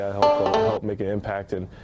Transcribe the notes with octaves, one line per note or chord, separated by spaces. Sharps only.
D4
G3
A3